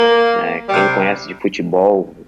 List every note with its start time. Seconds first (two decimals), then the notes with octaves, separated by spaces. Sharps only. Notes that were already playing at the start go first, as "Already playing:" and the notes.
Already playing: A#3
0.68 C3 G3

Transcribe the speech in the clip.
né, quem conhece de futebol,